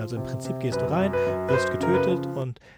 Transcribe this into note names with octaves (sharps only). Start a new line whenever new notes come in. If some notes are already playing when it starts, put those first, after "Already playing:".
Already playing: F3
C3
C3
F#2 B4
F#2
B4
F#2
B4
F#2 C5
C#3 A#4
B4
F3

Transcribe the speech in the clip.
Also im Prinzip gehst du rein, wirst getötet und